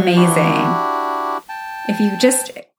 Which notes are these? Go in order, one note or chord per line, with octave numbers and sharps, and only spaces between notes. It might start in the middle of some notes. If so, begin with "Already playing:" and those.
D4 E4 F#4 G4
G5 A5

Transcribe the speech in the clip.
amazing. If you just